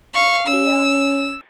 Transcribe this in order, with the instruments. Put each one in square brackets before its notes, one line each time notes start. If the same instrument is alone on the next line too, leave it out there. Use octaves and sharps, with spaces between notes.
[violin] F5 C#6
[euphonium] C#4 [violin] E6